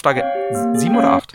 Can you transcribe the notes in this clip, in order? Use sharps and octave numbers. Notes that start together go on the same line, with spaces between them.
G5
C4 C#5 F5
G4
A#3
G#4
G5
C#4 C#5 F5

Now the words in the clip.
Frage sieben oder acht?